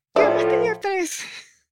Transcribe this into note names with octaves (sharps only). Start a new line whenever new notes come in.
A2 F3 D5 E5